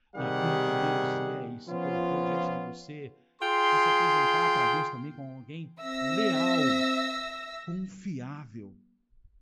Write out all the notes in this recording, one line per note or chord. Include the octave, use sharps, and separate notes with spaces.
C3 D#3 G3 G4 G#4 F#5
F3 B3 C#4 F4
F4 G#4 G5 C6
C4 E5 E6 A#6